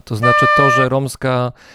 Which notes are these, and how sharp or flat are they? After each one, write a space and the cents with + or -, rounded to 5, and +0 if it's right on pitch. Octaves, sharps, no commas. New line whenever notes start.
D5 +30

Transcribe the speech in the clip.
To znaczy to, że romska